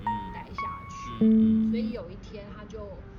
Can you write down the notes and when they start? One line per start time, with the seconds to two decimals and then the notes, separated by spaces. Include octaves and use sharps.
0.07 A#5
0.58 C#6
1.21 A3